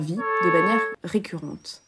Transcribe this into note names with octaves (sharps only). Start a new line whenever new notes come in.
A4 C#5